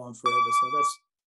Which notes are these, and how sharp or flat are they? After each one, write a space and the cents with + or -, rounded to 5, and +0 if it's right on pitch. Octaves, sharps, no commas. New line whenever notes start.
D6 -30